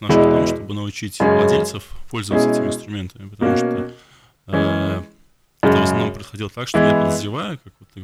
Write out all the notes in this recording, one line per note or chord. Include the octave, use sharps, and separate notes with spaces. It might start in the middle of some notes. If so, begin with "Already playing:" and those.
E2 B2 G#3 B3 E4
F#2 C#3 G#3 C#4 G#4
B2 G#3 C#4 E4 G#4
B2 A#3 C#4 F#4
E3 G#3 C#4 G#4
F#2 C#3 G#3
E3 G#3 B3 E4